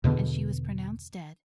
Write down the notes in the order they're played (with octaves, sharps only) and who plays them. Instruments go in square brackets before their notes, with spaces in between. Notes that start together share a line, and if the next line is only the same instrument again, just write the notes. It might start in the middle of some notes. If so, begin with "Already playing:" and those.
[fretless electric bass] E2 B2 D3 B3